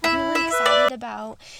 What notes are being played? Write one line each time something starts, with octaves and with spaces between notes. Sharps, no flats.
E4 E5
E5
B4 E5
D5